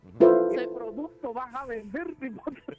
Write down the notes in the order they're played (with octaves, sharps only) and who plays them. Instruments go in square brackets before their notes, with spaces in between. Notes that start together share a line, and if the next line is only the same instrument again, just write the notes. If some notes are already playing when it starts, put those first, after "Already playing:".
[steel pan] E4 F4 A4 B4 C5 E5